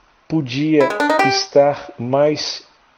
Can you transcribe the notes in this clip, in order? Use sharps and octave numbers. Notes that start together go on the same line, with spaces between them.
E4
G#3
D4
D#4
G4